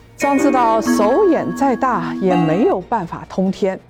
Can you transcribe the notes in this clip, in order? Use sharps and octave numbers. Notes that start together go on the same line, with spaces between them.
C4 D5 A#6 C#7 D#7
D4 E4 G4
B3 E4 C#6 G#6
D4 F5 F#5 G#5 F7